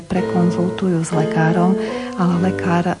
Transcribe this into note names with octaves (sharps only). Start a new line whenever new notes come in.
F1 A2 A#4 A#6
F3 A3 G#4 D#5
B3 C5
G1 G2